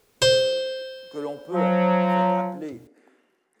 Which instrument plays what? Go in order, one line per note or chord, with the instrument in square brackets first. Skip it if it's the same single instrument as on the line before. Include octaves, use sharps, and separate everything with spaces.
[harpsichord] C5
[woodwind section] F3 F#3